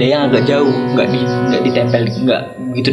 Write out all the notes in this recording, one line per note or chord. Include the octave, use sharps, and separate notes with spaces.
F#3 B3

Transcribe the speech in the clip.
yang agak jauh nggak di nggak ditempel nggak begitu